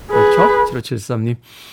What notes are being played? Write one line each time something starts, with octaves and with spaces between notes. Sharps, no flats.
G#4 B4